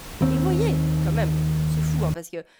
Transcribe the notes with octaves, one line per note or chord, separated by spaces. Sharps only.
D#2 C4